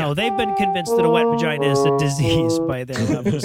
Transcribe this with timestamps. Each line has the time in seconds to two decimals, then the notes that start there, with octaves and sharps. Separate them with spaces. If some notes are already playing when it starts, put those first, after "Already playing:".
0.21 G4
0.88 A#3
1.57 C#3
2.22 E3